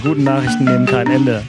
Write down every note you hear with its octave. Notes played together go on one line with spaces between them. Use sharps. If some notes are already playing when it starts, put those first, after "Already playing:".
G4
D4
A#3
G3
G4
D4